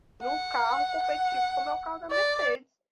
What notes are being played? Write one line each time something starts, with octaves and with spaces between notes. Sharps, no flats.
F#5
F#5
D5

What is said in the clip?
num carro competitivo como é o carro da Mercedes.